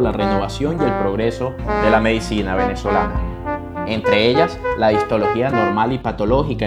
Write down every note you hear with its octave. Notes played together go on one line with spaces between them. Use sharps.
G3
G3
G#3
B3
G#3
D4
D4
B4
G#4
B4
G#4
G#4
F4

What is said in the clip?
la renovación y el progreso de la medicina venezolana. Entre ellas, la histología normal y patológica